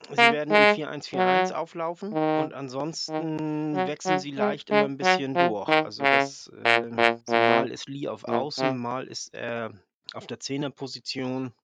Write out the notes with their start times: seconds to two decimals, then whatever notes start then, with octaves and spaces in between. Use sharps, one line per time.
0.18 A#3
0.51 G#3
1.15 F#3
2.13 D#3
3.09 D#3
3.74 F#3
4.06 F#3
4.39 G#3
4.71 G#3
5.03 F#3
5.36 F3
5.69 D#3
6.01 C#3
6.65 A#2
6.98 A#2
7.29 A#2
8.28 A#2
8.59 C3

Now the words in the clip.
Sie werden im 4-1-4-1 auflaufen und ansonsten wechseln sie leicht immer ein bisschen durch. Also das, äh, so mal ist Lee auf Außen, mal ist er auf der Zehnerposition